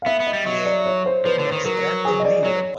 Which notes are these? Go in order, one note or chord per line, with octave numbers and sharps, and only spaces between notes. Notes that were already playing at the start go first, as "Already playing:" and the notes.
F5
B3 E5
B3
D#5
G3
F#3 D#5
D5
C#5
C5
F3 B4
D3
D#3
F#3 A#4
G#4
D#5
D5
F#3 C#5